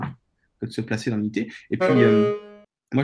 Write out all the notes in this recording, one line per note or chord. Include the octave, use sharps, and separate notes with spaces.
F#3
D#3
G#3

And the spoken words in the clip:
Hein de se placer dans l'unité. Et puis, euh, moi,